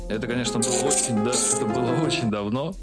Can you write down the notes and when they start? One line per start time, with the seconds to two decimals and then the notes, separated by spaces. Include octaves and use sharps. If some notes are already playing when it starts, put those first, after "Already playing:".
Already playing: F3
0.09 G#3
0.28 C3
0.45 G#3 G#4
0.59 C4 G4
0.72 F#4
0.80 C4
0.86 G4
0.98 C4
1.16 C4 G#4
1.33 G#3 A4
1.52 C3 G#4
1.69 F3 F4
1.87 D#3 E4
2.04 C3 F4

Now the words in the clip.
Это, конечно, было очень, да, это было очень давно,